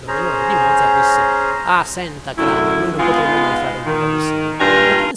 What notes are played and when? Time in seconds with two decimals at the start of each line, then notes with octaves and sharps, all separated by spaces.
0.08 C#4 G#4 C5 A#5
2.37 F#2 A2 D3 E4
2.98 G#3 B3 D#4 F4
3.86 D#3
4.59 G2 A#2 F4 G#5 A#5